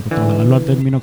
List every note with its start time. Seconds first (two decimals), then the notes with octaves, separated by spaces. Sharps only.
0.11 D3 E3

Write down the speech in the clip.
por trasladarlo a términos